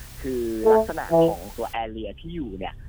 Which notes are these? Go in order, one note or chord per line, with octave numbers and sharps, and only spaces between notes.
A3
E3